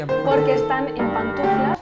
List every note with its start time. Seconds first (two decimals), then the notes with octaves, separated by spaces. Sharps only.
0.09 D#3 C5
0.31 A4
0.53 D#3
0.99 G2
1.43 D2 G4